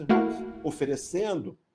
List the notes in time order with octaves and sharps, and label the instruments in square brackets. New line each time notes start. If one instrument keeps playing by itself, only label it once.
[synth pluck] A3 A#3 E4 F#4 F5 F#5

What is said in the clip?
irmãos, oferecendo